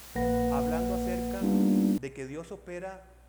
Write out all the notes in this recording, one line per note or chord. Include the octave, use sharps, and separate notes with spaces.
A#1 A#3 B4 F#5 A#6
G3 A#3 B3 D4 D#4 F4